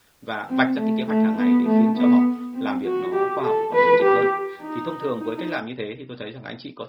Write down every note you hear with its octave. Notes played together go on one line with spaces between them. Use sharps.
C4
A3
A3
B3
A3
B3
C4
F#4
G4
A4
B4
G4
D#4
D#4